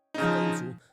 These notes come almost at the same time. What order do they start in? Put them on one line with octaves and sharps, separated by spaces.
D#4 C#3 F3